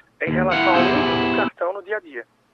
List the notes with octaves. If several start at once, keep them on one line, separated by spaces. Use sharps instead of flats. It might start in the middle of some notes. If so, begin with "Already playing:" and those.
D#2
C4 E4 F5 F#5
B3 E4 G4 G#4 C5 E5